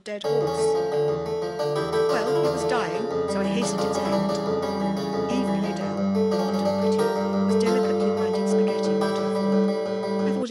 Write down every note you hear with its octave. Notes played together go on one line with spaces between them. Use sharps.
D3 C#4
E2
C#4
A3
F3
D3
E2
A3
F3
D3 D4
E2 E4 G4
A3 E4 G4
F3 D4 F4
D3 F4
E4
E2 D4 F4
A3
F3
C#3
F2
G3
E3
C#3 D4
F2 D4 F4
G3 C#4
E4
E3 D4
C#3 D4
F2
G3 C#4
E3
C#3 C#4
F2
G3
E3
F3
G2
G2
A3
F3 D4
C#4
G2
C#4
G2 D4
A3
F3 G4 A#4
G2
G2
A3
F3 F4 A4
G2
G2
A3
G3
A2
G3
A2
G3 E4 G4
A2
G3
A2
G3
A2
G3
A2